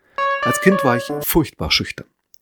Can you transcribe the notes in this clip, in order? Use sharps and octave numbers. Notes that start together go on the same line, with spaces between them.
C#5
D5
C#5
D3